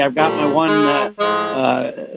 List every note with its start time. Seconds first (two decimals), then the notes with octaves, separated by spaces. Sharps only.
0.17 A#2 F3 G3 A3
0.68 G#3
1.19 A2 F3 G#3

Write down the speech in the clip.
I've got my one uh, uh,